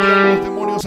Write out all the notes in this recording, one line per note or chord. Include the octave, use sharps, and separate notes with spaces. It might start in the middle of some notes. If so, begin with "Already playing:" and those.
Already playing: G3 G#3
B3 E4 G4
G#3